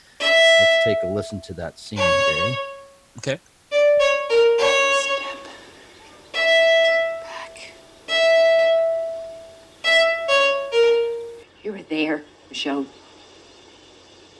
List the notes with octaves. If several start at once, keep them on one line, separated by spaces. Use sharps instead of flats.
E5
C#5
D5
C#5
A#4
C#5
E5
E5
E5
C#5
A#4